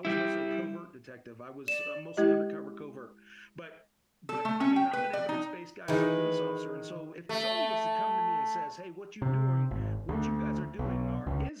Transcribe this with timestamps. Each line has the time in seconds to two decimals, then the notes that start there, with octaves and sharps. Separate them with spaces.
0.05 G3 E4
1.68 D5 E7
2.17 G#3 E4 G4 D#5
4.29 A4
4.45 A3
4.60 C#4
4.76 G5
4.93 B4
5.13 D5
5.29 D#4
5.88 D#3 E3 G#3 D#4 B4
7.29 A3
9.22 C3
9.71 G#1
10.09 D2
10.79 B1
11.27 C#2